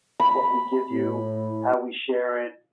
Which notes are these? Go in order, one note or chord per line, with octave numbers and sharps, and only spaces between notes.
B5
A2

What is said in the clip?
what we give you, how we share it,